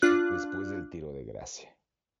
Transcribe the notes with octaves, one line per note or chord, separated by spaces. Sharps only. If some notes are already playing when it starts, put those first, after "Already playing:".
D4 F4 F#6